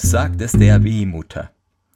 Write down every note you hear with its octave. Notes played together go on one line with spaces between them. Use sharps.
F2
G#1 F4